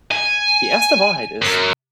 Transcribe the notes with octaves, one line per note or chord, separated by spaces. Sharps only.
G#5
F#2